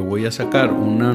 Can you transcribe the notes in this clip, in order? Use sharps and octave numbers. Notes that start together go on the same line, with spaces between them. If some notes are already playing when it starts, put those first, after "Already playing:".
Already playing: C#4 F4
D#4 F#4
C#4 F4
C4 D#4